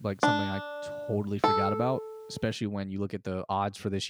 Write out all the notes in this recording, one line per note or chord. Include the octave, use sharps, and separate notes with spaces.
D4
A4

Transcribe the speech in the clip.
like something I totally forgot about especially when you look at the odds for this